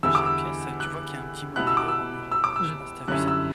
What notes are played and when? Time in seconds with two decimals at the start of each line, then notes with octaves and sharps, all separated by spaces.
0.03 E2 D3 G3 B3 E4 E6
0.15 D6
0.26 E6
0.80 F#6
1.56 B2 G3 B3 E4 F#6
1.67 E6
1.77 D6
1.88 E6
2.32 E6
2.44 D6
2.56 E6
3.07 F#2 D3 G3 C#4 E4 F#6
3.28 E6